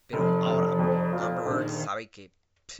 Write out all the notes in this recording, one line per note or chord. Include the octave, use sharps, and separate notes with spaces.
F1 F3
F1
F2
F4
A#1 D#3